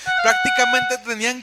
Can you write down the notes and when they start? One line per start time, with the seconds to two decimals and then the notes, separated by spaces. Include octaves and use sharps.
0.07 F#5
0.18 F5
0.29 F#5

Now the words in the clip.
prácticamente tenían